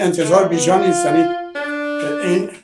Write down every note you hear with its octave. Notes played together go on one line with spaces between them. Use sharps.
A3
B3
F4
D4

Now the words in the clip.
انتظار بیجا نیست. یعنی این